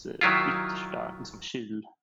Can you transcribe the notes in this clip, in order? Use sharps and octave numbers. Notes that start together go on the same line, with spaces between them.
D#3 F#3 E4 F4